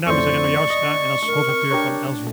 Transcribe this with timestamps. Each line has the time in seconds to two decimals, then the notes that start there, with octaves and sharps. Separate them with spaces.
0.07 F2 A2 C5 D5 C#6
0.70 D#5
1.27 A#4
1.71 D4 G4 A#4 C#5